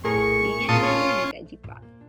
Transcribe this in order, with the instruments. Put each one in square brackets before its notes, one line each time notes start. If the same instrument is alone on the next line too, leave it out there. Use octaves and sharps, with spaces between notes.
[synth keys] A2 G#4 A#4 [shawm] C#6
[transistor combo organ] A#2 A5 D#6 [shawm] F4
[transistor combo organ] C#4